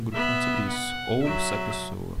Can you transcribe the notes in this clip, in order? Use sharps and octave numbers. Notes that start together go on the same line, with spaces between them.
B3 E5
F#5
F#3 E5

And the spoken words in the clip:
grupo falando sobre isso. Ouça a pessoa,